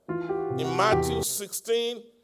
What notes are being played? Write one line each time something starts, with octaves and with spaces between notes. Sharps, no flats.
E3 F4
G4
F#4
C3
F#4
E2 G4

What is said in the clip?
In Matthew 16,